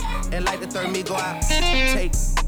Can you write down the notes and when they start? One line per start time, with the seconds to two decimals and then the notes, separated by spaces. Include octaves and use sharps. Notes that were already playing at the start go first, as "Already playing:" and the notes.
1.50 D#4
1.62 F4
1.73 C4